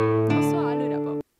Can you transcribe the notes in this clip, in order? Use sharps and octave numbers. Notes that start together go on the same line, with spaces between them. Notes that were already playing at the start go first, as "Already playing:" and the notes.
Already playing: A2 A3
D3 D4